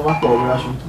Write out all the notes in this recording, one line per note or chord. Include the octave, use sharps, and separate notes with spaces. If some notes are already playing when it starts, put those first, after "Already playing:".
G#5
D#3 B3 B5